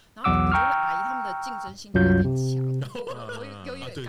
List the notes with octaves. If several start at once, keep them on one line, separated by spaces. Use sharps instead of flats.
B1 E2 F#3 F#5 D6 E6
G5 A#5 C#6 E6 F6
C2 F#2 F#3 F4 G6
C3